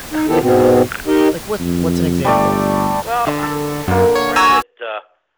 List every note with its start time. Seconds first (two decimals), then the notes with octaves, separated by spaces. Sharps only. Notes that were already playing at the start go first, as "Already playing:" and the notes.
0.12 D#4
0.28 D#3 F3 B3 E4 G4 A4
0.41 G#2 B2 B3 C4
1.07 D#4 G4 A#4 D#5
1.60 F2
2.25 G1 G3 A3 D5
3.27 D3
3.43 A4
3.88 F#2 D3 A#3
4.15 C#5
4.36 F#4 C#5 G#5 A#5 E6